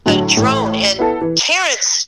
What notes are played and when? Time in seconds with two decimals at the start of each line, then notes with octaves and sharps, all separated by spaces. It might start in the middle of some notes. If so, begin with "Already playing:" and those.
0.06 A2 D3 F#3
0.37 A1 A2
0.99 B3 E4 A4
1.21 E3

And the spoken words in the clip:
a drone. And Terrence